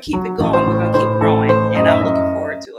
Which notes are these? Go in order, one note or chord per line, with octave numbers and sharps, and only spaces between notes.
F#3
A1
C5
A2
A2 C5
A1 A4
A2 C5
F#2 D#5
E5
F#2 D#5